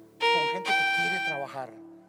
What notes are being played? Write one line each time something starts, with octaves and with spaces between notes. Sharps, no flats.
A#4
G5